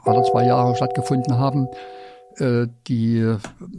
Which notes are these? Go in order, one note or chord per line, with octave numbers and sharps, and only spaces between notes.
G4 B4 F5 F#5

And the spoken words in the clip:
alle zwei Jahre stattgefunden haben, äh, die